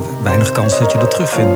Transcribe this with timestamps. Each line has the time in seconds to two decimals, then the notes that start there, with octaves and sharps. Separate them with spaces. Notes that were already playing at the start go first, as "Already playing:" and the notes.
Already playing: C3 D#3
0.29 C5
0.63 C#5
0.72 D#5
0.82 A#4 C#5
0.97 C5 D#5
1.32 A#2 F3 C#5 F5